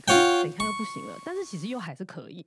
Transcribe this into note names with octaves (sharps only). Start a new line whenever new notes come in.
F4 C#5 F#5 G5
C#6